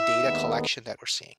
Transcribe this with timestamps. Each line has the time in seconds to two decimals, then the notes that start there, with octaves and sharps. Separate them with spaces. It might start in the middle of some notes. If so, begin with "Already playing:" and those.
Already playing: E4 E5
0.25 D#2 D#3 G#3 B3 D#4